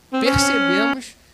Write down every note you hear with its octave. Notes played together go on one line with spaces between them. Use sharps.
C4
C#4